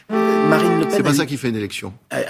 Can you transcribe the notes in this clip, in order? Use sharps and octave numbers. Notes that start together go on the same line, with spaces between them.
A3 G4